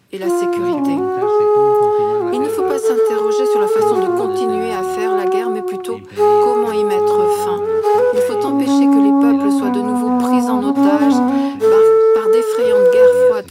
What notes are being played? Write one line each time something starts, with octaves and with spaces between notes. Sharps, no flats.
F4
D4
C#4
F#4
G#4
F4
G#4
A4
F#4
A4
A4
A4
G#4
A4
G#4
F#4
F4
G#4
F#4
G#4
A4
G#4
A4
G#4
B4
B4
G#4
C#4
C#4
B3
C#4
C#4
D4
C#4
B3
C#4
A4
B4